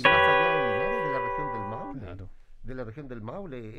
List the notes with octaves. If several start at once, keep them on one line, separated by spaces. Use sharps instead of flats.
G4 B4 C#5